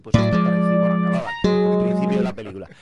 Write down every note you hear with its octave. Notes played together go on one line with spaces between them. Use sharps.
A2 F#3 D5
F3 G#3
A#5
F#3 G#3